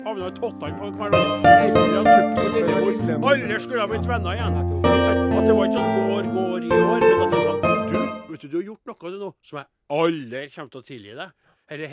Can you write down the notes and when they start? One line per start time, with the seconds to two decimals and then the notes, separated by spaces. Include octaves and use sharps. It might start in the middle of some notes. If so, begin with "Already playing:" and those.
Already playing: C4
0.20 G2
0.66 G2
1.13 G2 C5 D#5
1.44 D5 F5
1.60 A3
1.75 C5 D#5
2.05 G2 D5 F5
2.37 C5 D#5
2.52 A3
2.68 A#4 D5
2.99 A#2
3.45 A#2
3.91 F2
4.38 F2
4.84 C4 A#4 D5
5.31 A3
5.77 A2 G4 A#4
6.24 A#3
6.70 F3 A4 C5
7.01 A4 C5
7.17 G2
7.32 A#4 D5
7.63 A3 C5 D#5
7.94 C5 D#5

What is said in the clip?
havna tottene på hverandre. Eller at Tuppen og Lillemor Lillemor. Alle skulle ha blitt venner igjen. sant? At det var ikke sånn vår går i år, men at det er sånn Du, vet du, du har gjort noe av det nå som jeg aldri kommer til å tilgi deg. Dette